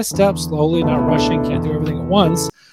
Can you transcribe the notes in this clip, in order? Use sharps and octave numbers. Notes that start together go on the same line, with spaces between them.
E2 D3
B3
C#2 B2 A3
B3
E4
D4
A4
E2 B2
C#3 E3 A4